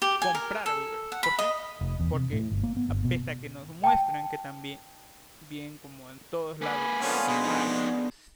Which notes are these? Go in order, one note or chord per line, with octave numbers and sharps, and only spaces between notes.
G4
G#5
A#4
A4
F#5
B5
D#5
F1
E2
C3
A2
G1
A#3
B3
G1
B2
G5 A5
A#3 B4 G#5 B5
D3 F3 B3 C#4 F4
B2 G#3
F2 B2 D3 C#4 D#4